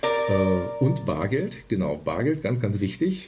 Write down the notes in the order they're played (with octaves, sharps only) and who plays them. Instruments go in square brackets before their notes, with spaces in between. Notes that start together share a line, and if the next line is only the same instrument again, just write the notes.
[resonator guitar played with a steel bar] A#4 D5